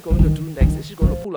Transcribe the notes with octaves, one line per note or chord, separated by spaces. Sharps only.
F3
D#3
D#3
F3